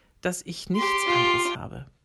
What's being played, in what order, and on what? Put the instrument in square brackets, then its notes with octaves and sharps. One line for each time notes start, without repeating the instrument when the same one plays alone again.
[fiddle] G4 C6
[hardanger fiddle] F4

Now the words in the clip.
dass ich nichts anderes habe.